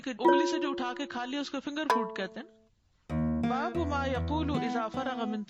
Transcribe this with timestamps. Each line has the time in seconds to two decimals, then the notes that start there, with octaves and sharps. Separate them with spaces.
0.25 F4 C#5
1.90 A3 B5
3.09 D#2
3.43 A#3
3.75 E2
4.15 E2
4.54 B3
4.94 B3